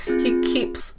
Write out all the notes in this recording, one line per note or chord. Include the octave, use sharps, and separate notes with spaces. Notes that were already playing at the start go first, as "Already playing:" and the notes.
C4 F4 G#4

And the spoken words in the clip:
he keeps